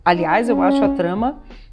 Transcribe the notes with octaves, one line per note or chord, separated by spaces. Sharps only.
D#4
C#4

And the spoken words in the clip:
Aliás, eu acho a trama,